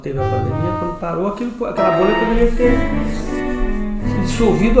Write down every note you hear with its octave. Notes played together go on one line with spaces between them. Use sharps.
F#2 A2 G4
D#4
E3 F3 E5 A#5
D2 G2 C#3 C4 C#4 E4
D#3 A3 B3 D4
B3 D4 F#4
G#3
E2 G#2 D3 B3
F3 A#3 F4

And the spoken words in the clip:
teve a pandemia, quando parou, aquilo, aquela bolha poderia ter dissolvido